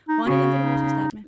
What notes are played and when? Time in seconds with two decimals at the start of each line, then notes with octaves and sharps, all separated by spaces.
0.08 D#4
0.26 C#3 F#4
0.61 D#4